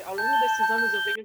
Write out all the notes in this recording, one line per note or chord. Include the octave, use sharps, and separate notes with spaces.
A5 G6
G7
E7
G6
G6
G7